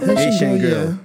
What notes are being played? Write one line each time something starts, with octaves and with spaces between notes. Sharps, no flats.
C4
C5
E5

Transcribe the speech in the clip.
Haitian Asian girl, girl. yeah.